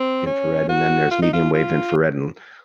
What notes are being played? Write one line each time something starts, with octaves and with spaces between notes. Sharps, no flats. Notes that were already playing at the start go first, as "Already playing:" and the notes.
Already playing: C4
C#4
F#4
F4
D#4
F4
F4